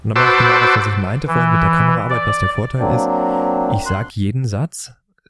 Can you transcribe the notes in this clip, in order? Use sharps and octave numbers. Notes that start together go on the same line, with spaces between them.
F#4 B4 C5 A5 D6 E6
E3
D5
F#3 A#3 C4 D4
C6 F#6